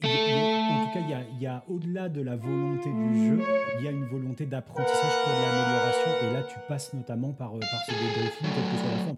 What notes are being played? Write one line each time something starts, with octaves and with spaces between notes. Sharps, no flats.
A3 A4
F4
A3
C#5
A#3 A#4 B4 F#5
F5
G#4 A4
F#3 A3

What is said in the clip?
en tout cas, il y a, au-delà de la volonté du jeu, il y a une volonté d'apprentissage pour de l'amélioration. Et là, tu passes notamment par, euh, par ce débriefing, quelle que soit la forme.